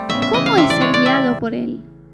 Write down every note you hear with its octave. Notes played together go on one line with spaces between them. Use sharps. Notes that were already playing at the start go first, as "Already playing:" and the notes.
Already playing: G3 C4
C#3 E5
E5
E3 D#5
F5
C3 E5
D5
G#3 C#5
D5
C3 E5